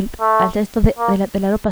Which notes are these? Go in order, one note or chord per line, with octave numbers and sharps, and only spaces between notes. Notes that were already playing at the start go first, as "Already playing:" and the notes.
A3
A#3